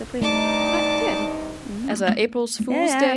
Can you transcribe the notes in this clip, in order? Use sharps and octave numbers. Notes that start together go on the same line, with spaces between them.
G2 C3 A3 D#4 D5 A5 D6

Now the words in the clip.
april. Nej, det er de. Mm. Altså April's Fool's ja, Day.